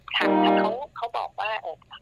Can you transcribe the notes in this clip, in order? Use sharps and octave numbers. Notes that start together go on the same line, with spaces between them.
A#2 G3 A#3 D#4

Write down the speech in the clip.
ค่ะ ถ้าเขาเขาบอกว่าเออ